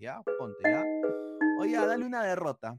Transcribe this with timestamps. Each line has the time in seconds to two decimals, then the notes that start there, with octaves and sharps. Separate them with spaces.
0.27 G#4 B4
0.64 D#4 D#5 F#5
1.03 G#4 B4
1.41 D#4
1.78 G#4 B4